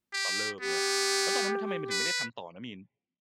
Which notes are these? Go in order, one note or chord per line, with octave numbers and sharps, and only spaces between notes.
G4
B3 G4
B4